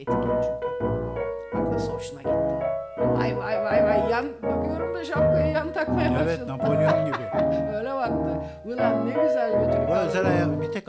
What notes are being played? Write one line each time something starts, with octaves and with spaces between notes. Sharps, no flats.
B1 A#2 G3 B4
B4 D#5
B4
A#1 A#2 G3 B4
A#4 C#5
A#1 G#2 E3 G3 B3 B4
A#4
B4
C#2 C#3 E3 B4 D#5
C#5 E5
C#2 B2 A#3 D#4 B4 D#5
B4
B4
C#5 E5
D#2 C#3 G#3 B3 D#5 G5
E5 G#5
B4
A#4
E2 C#3 G#3 A#4 C#5
A#4 C#5
E1 D#2 D#3 B4 D#5
E2 B2 G3
G#1 G#2 D#3 E5
D#5
C#5 E5
D#2 C#3 E3 G3 D#5 G5
D#2 C#3 E3 A#3 D#4
A#2 A#3 C#4 C#5 E5
B4 D#5
E2 B2 G#3 D#4 B4 D#5
C#5 E5
C#5 E5
A#4 C#5
G1 G2 D#3 B4
A#4